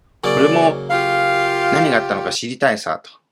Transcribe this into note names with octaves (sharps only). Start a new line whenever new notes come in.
C#3 F#3 A#3 D5
F4 G4 F5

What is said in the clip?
俺も何があったのか知りたいさと。